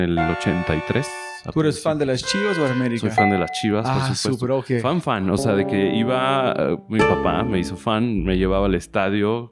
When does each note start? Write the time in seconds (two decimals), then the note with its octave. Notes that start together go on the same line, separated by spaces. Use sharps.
0.17 F#4 D5 F5 F#5 A5
2.25 B4 C5
3.18 F#5
5.38 C#3 G3
6.99 C#2 C#3 A4 D5
8.18 A1